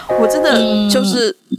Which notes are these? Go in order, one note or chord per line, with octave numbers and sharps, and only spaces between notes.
F#4 C5 D#5 G#5